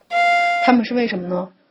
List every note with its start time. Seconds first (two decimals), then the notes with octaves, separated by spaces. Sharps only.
0.12 F5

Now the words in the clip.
他们是为什么呢？